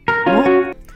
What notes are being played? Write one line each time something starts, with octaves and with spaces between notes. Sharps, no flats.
A#4
C#4 F4
F#4